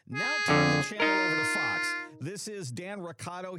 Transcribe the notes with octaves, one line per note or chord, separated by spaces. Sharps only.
G#4
F2 D3
D#4 F4 A#4